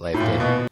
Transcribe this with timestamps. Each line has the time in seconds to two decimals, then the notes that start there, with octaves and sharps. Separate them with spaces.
0.14 A2
0.20 A#2
0.40 B2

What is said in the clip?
Life Day.